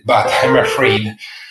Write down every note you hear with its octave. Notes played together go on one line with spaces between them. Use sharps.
C5
A#4
A4
G4